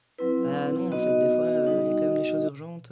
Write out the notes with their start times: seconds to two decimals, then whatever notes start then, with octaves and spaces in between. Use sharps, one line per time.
0.19 F#3 C4 E4 B4
0.92 B3 D#4 F#4 D#5
1.64 G3 D#4 F#4